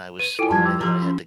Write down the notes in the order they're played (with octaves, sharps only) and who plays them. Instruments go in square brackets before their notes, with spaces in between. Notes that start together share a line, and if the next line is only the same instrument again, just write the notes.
[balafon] B4 [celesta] D#7
[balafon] E4 F4 [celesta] A4 G5 G#5
[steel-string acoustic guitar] F2 F3 G3 [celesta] A5 G#6
[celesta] G5 D6 E6
[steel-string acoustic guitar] F3 [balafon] G4 A4 A#5
[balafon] C#4